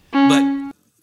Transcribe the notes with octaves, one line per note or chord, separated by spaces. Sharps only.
C#4